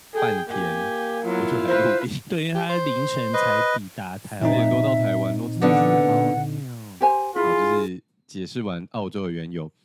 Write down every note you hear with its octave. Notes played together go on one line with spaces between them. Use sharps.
G#4 A4 G5
A#3 G4 G#5
F#3 B3 E4 F4
B4 C5 F5
G4
C5
B4 D#5
A#2 C4 D#4 E5
D3 B3 D4 F#5
G4 C5 G#5
E4 F4 G#4